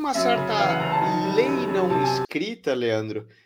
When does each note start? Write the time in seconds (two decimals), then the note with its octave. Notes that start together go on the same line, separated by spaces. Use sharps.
0.14 F#2 E5
0.36 C#3
0.58 E3 F5
0.70 F#5
0.80 F#1 A#5
0.92 A5
1.01 D#3
1.24 G3
1.45 F#2
1.68 F#2
1.90 C3 A5
2.03 G#5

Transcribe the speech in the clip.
uma certa lei não escrita, Leandro,